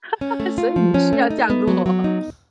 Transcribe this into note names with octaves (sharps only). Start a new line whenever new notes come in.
C#4
A3
F4
F3
C#4
A3
D#4
B3
F#3
F#3
D#4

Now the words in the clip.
所以你需要降落。